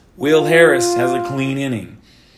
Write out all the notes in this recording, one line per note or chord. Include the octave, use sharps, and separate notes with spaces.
F4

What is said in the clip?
Will Harris has a clean inning.